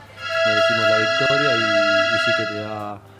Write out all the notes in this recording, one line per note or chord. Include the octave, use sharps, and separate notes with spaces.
E5 F6 G#6